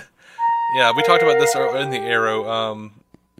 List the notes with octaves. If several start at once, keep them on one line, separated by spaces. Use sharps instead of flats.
A#5
A#4 F5 F#5
G4